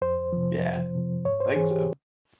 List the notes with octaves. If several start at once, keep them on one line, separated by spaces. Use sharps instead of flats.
F2 C5
C3 F3
F2
C3 F3
G#2 C#5
C5
E3 G#4
G4